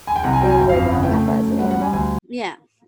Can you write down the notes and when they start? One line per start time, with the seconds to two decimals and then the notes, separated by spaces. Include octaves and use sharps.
0.07 G#5
0.16 G5
0.23 C2 F#5
0.33 G#5
0.41 F#3 G5
0.50 G#5
0.58 G1 G5
0.69 F5
0.75 F2
0.80 F5
0.91 C#3 F#5
1.03 G5
1.09 A3
1.15 G5
1.26 A3
1.43 F#2
1.59 G3 F#5
1.71 F#5
1.77 G3
1.82 G#5
1.93 D2 G#5